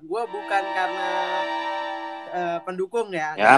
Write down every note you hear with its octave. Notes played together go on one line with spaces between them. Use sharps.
E4 D5 G5 A5 A#5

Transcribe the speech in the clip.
Gua bukan karena eh, pendukung ya, Ya.